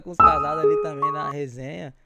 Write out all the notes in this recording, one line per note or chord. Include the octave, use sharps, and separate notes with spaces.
E6
G#5 D#6
G#4
C#6